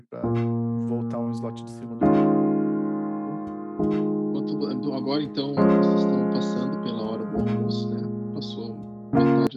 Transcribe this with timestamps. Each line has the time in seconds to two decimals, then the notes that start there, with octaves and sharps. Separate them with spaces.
0.23 A#2 A#3 F4
2.01 D#3 G#3 C#4 F4
3.79 D#3 G#3 F4
5.57 F3 G#3 C#4
7.35 A#2 G#3 F4
9.13 C#3 A#3 F4